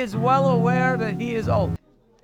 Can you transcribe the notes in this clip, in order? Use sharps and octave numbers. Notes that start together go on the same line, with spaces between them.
C#3 F3 G3 A#3 B3
F4 F#4
E2 G#2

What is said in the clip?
is well aware that he is old.